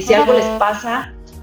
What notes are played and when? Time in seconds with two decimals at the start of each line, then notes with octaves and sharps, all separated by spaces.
0.07 B3
0.16 D4
0.26 A3